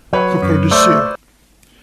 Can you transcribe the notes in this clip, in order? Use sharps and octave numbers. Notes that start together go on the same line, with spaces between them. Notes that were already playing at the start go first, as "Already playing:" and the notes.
F#3 B4 C#5
F#2
A3 C5 D5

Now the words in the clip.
geproduseer.